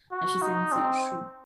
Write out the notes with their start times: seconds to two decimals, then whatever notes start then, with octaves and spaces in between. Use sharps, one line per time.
0.12 F#4
0.42 D#4
0.72 C4